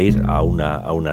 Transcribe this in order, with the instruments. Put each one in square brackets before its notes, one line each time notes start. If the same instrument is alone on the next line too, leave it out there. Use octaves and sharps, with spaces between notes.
[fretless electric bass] B1 B2 G#3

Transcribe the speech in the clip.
ir a una, a una